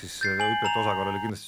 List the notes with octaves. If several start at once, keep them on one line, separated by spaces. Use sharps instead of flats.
G6 A6 C7
G#5 F#7
A#5 F7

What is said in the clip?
siis äh, hüpete osakaal oli kindlasti